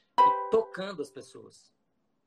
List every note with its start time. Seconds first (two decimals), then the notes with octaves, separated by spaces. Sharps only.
0.18 G4 B4 C5 B5